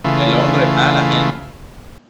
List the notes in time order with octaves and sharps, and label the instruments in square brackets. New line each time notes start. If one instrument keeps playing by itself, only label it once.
[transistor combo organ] C#3 E3 A3 F4